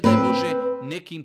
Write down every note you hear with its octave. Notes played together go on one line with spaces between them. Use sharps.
C4 B4